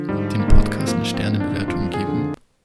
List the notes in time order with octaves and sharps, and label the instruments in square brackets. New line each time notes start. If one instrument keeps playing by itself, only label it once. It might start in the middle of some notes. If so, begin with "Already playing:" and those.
Already playing: [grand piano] D3 [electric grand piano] F3
[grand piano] G#2 [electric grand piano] G3
[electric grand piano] A#3
[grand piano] G#2 [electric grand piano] G#3
[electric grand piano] C4
[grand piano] F3 [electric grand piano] A#3
[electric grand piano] C4
[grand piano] G2
[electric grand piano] D4
[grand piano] F2 [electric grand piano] F4
[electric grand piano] G#4
[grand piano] D3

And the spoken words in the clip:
den Podcast eine Sternebewertung geben.